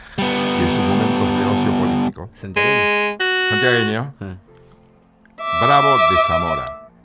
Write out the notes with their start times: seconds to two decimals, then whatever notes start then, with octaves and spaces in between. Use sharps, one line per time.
0.18 G3 B3
2.57 G#3
3.20 F#4
5.43 E5 D6